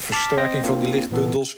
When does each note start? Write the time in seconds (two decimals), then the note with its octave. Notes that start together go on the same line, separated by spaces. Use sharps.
0.12 A5 D6 F6 B6
0.37 C4 C5 D#5 G5 A#6
0.63 A#3 C4 D4 F4
1.11 A#2 E3 B3 A4